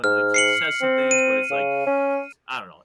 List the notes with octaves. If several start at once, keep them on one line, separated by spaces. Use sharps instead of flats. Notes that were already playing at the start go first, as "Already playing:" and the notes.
G#2 F6
C7 C#7 F#7
C4
D#7
C#3
C#4